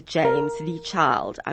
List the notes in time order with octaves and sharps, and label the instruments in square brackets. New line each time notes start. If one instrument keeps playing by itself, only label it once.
[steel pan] A#4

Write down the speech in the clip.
James, Lee Child. I